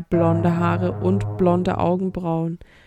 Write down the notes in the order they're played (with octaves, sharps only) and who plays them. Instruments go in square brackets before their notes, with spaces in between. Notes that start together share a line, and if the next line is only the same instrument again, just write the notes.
[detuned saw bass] G#2 [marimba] C3 E3 E5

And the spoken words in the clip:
blonde Haare und blonde Augenbrauen.